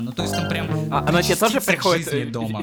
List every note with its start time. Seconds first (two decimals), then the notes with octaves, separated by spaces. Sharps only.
0.19 G1
0.33 F5 F6 G6
0.69 A2 D#3
0.95 D2